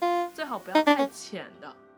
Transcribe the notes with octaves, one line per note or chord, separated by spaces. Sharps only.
F4
D#4
D4
C#4